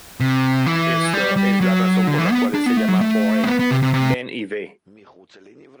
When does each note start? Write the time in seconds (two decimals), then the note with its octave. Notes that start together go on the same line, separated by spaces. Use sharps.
0.20 C3
0.66 E3
1.13 G3
1.37 G3
1.61 F#3
2.07 D3
2.18 E3
2.31 B3
2.54 D4
2.66 B3
2.77 A3
2.88 F#3
3.01 A3
3.44 C4
3.47 B3
3.59 B3
3.71 C3
3.83 C3
3.94 C3